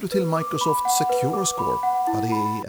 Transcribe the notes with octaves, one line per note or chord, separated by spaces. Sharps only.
B4
D6
B5
F#5
B4
D6
B5
F#5
E4
B5